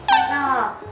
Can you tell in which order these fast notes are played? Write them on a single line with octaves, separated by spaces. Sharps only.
G5 A5 F#5